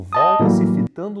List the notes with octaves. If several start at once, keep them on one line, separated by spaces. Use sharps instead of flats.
D#5 A5 D#6
A2 E3 F#3 G3 A#3